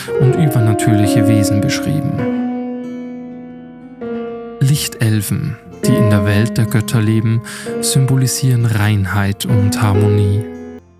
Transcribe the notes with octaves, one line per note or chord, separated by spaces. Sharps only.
A#4
G#4
F#4
F4
D#4
F4
D#4
C#4
B3
A#3
G#3
A#3
B3
G#4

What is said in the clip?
und übernatürliche Wesen beschrieben. Lichtelfen, die in der Welt der Götter leben, symbolisieren Reinheit und Harmonie.